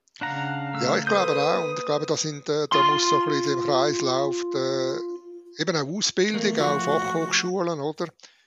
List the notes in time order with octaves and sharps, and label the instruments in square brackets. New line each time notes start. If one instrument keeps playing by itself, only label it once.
[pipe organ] C#3 F5 [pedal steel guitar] D4 F#5 A#5
[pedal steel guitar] A3 E6
[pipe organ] A#3 C5 [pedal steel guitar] A4 G6 [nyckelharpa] B4 D#6
[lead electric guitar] F4 C6
[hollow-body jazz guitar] E2 A3 A#3
[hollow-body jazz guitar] F3 A3 F4 [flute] F#4